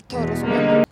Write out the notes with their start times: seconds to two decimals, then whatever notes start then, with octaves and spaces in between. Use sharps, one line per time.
0.11 E2 B2
0.45 D3 G3 G#3 A#3 D#4